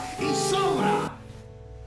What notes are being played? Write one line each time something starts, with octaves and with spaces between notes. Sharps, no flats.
C#3 E3 A3 G4
D#3 G3 B3 D4 F4 G#4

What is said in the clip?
y sobra.